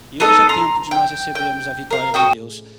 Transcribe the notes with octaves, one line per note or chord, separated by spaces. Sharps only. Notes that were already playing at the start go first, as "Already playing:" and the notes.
B3 D#4 A4 D#5
A#5 C6
G5
G5
A#4 F5
F#4 D#5 G5